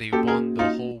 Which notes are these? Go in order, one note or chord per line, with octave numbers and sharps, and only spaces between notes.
A#3 C#4 F#4 G4 A4
G#4 A#4
D#4 F4